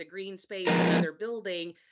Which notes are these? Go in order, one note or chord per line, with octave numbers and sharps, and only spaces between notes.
F3 G#3 B3 D#4 A#4